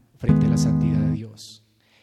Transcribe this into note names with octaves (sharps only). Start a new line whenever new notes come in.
E2 D#3 G#3 B3